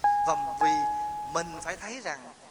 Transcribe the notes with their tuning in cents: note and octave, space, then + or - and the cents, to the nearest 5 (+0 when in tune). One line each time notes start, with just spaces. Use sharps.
G#5 -20
G#5 +15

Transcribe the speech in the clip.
Và vì mình phải thấy rằng